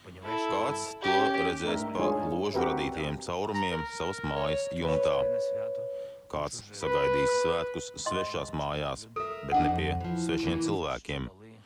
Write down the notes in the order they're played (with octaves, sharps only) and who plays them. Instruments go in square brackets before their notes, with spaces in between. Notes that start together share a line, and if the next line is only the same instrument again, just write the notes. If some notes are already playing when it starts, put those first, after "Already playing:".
[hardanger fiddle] E4 A4
C#4 G4
[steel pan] A3 D4 D#4 A#4 E5
G#3 D4 D#4 F4 G#4 C#5
C4 F#4 G4 A#4 B4 E5
[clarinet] A#5
A#4
C#5
[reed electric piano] B4 C#5
[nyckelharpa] B4
[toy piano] D#5 C6
[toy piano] A4 [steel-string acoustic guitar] A#4 E5
[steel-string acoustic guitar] E2 D4 D#5 [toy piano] F#5
[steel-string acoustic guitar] F2
E3 F3
E3 A#3